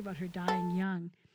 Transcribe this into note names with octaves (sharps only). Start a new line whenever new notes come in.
A4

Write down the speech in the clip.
about her dying young.